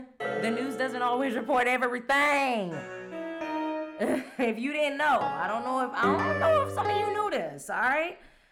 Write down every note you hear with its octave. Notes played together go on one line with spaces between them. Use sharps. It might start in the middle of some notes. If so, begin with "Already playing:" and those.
G#2 C3 A4 B4 C#5 F5
B2 F#3
D#4 E4
F#3 D#4 A#4 D#5
C#4
G2
D5
G#4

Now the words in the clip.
the news doesn't always report everything. if you didn't know, I don't know if I don't know if some of you knew this, all right?